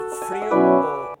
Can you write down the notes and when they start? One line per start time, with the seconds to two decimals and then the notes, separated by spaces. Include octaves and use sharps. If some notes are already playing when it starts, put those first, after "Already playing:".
Already playing: F#4 A4
0.12 A5
0.22 G#5
0.32 F#5
0.42 E5
0.51 B2 F#3 C#4 E4 B4 D5